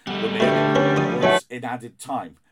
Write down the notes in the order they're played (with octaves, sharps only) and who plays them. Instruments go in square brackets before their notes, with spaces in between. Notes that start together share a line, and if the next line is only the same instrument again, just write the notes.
[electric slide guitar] G3 A3 [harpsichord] F#5
[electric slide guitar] D3 [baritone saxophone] G3 [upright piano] A3 [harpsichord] F#4 B4 D#5
[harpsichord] C#4 A#4 B4
F4 D5 D#6
[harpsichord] E3 F#3 D#4 [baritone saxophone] A3 [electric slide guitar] B4 [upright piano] C#5 E5 F#5